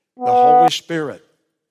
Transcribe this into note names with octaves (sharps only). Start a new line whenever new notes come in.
B3